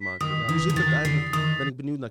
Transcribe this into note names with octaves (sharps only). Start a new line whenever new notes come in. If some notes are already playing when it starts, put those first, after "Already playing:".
Already playing: B6
D#3 D#6
E3 D#6
D3
D#3 A6
D3 C7
D#3 D#6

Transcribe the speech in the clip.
maken. Ja. Hoe zit het eigenlijk? Ben ik benieuwd naar.